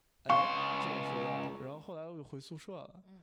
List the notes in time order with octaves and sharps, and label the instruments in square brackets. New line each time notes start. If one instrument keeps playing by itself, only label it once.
[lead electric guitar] C#2 C6 [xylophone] F5 [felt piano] C#6